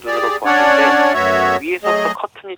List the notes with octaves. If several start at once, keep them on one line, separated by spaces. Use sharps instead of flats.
G4 G#4 D5
C#4 D4 C#5 D5 F#5
F#2 A3 B3 F#4 C#5 E5
F#3 A3 G#4 D#5